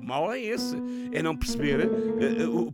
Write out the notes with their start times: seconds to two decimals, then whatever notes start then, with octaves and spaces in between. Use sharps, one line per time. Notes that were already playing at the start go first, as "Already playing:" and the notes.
Already playing: C4
0.57 B3
1.48 A#3
1.59 A3
1.70 A#3
1.81 A3
1.92 A3
2.08 A#3
2.19 A#3
2.23 A3
2.38 A#3